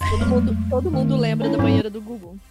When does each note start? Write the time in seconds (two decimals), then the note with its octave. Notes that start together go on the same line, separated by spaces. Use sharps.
0.01 F2 C6
0.20 F#3 G#3 A3
0.94 D#3 A3
1.42 C#4 D4 E4 C#5
1.59 G#2 F#3 C4 E4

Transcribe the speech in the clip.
né? Todo mundo, todo mundo lembra da banheira do Gugu.